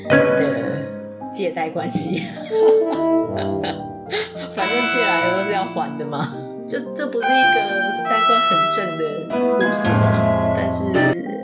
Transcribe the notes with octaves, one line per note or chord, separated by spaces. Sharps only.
C#4 B4 D#5
A4
E4
G2
E4 F#5
G5
E5
A3 B3 E4 B4
G#3 A#3 G#6
F2 A2
E5
C3 D#4 D5 G5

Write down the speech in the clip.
的借贷关系。反正借来的都是要还的嘛。这这不是一个三观很正的故事啦，但是